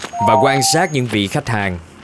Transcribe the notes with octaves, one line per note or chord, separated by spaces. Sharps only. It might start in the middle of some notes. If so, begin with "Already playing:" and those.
F5
A#5
E5
G5